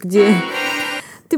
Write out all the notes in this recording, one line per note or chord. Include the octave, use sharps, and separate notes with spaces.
C4 E4 F#4 A#4 B4
D4 B4 C5 G5 A#5 F6